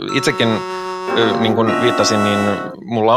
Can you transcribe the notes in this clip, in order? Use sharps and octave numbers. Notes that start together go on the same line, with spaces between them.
F#3 E6
A#2 C4 G4
C#4 D4 F#4 D#5 E5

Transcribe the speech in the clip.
itsekin niin kuin viittasin, niin mulla